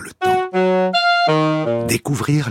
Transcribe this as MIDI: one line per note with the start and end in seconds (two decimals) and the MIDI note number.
0.21 0.44 66
0.53 0.87 54
0.93 1.22 77
1.27 1.63 51
1.65 1.89 46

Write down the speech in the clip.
le temps. Découvrir